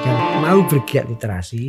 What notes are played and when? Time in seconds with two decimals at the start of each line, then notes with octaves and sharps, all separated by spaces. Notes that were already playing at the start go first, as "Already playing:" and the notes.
Already playing: A3 D4
0.09 D#3
0.19 F3
0.32 D#3
0.46 F3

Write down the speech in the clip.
dan mau bergiat literasi.